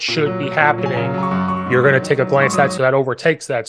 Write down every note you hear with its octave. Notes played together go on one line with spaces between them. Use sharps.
A#2
F#3
F#3
A#2
F#3
G#5
C#3 A#5
F#3 A#5
C#6
F#2
F#3 C#6
G#2
F#3
D#3
F#3
G#2
C#6
F#3 D#6